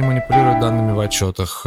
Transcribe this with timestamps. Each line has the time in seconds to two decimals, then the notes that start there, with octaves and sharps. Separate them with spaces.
0.02 E5
0.32 D4 E4 E5 G5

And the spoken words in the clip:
манипулируют данными в отчетах.